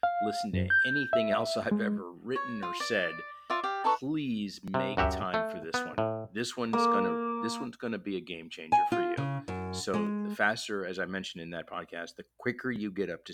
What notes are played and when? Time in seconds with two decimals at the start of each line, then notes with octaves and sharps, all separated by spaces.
0.03 F5
0.53 F#2
0.70 G6
1.13 E5
1.71 G#3
2.36 C#5
2.63 F4
2.80 D5
3.50 F4 D5 E5
3.64 G4 F5
3.84 D#4 A4 B4 C#6
4.74 C3
4.97 F#2 F#4 G4 E5
5.34 A3
5.74 B3
5.98 A2
6.73 A#3
8.72 G#5
8.92 F4
9.17 C#3
9.48 F#2
9.94 G#3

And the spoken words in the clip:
listened to anything else I've ever written or said, please make time for this one. This one's gonna this one's gonna be a game changer for you. So the faster, as I mentioned in that podcast, the quicker you get up to